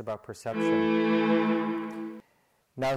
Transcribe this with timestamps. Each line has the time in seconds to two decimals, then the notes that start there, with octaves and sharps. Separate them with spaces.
0.52 E3 A3